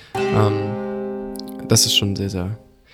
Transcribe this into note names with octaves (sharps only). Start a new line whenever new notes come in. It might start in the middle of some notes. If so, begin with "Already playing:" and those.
C3 G#3 G4 E7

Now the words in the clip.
Ähm, das ist schon sehr, sehr